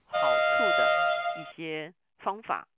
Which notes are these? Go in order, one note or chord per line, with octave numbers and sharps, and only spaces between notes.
D#5 F5